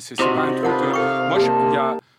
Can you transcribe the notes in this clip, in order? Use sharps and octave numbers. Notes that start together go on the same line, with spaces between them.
C3 D#4 E4 F#4 C5 D5 C6
F4 A#4 B4 F#5 A5
A4 F5 G5 C#6
A#3 G4 A5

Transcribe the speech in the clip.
C'est pas un truc. euh, moi, il y a.